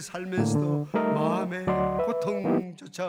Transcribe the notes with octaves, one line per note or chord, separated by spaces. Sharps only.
A2 D3 A#3
D3
G3 A3 D#4 A#4 D#5 E5
D2 F#3 D5 D#5 F#5 C6
B4 E5
E3 A#3 B3 D#4 E4 G4